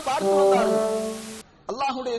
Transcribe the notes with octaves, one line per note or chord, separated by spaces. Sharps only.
G3
A3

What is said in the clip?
பார்த்து வந்தார்கள். அல்லாஹுடைய